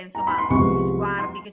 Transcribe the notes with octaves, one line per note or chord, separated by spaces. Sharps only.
A#5
B5
C6
C2 C3 F3 G#3 B3 C#6
C6